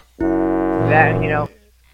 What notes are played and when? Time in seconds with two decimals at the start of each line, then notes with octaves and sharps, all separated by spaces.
0.21 F#1 F#2 E4
0.74 A#2 E3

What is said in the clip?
that you know